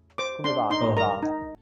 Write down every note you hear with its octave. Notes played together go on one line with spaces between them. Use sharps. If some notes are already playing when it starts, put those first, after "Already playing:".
C5 D6
D4 C6
D#4 C6
A#4 A#5
D#4